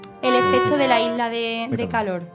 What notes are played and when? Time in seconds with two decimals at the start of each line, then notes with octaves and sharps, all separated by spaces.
0.24 F#4
0.77 E4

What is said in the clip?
El efecto de la isla de, calor.